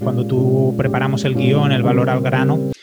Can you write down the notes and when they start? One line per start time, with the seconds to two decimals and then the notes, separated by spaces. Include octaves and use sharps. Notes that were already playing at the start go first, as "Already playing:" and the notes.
Already playing: A#2 G#3 C#4 G4
0.36 A#2 G#3 C#4 G4
0.86 A#2 G#3 C#4 G4
1.35 A#2 G#3 C#4 G4
1.83 C#3 G3 C4 G4 A#4
2.32 C#3 G3 C4 G4 A#4